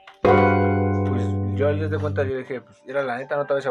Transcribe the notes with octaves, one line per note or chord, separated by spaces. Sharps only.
G2 F#4 G#4 B4 C5 F5 F#5